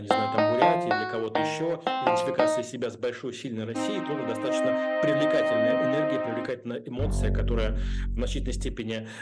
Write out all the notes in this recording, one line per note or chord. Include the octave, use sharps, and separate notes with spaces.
C4
D#4
F3
F#4
D#3
C4
F3
D#4
C4 D#4
D#5
F#1 F#2